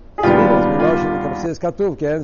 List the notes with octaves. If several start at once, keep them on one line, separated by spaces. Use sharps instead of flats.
G#4
D#2 D#3 G3 B3 D4 F4 G4
F4